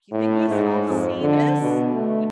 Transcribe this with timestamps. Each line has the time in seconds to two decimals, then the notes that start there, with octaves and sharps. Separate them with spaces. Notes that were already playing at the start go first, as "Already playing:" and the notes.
0.12 A2
0.49 G#2
0.89 F2
1.21 D3
1.61 B2
1.94 A3